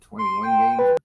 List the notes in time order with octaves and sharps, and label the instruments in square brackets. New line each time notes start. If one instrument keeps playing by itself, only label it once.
[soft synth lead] C6
G5
B4